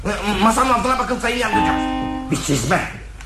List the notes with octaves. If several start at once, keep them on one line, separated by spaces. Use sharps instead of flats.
C4 D#4 A5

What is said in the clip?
Masanın altına bakın sayın yargıcım. Bir çizme.